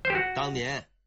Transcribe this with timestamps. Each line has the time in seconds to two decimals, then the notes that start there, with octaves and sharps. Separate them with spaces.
0.05 C5
0.10 G4
0.15 F#4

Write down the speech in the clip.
当年